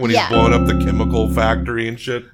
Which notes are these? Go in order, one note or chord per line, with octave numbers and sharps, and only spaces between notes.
C#2 F3 C4 C#4 E6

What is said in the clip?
When Yeah. he's blowing up the chemical factory and shit.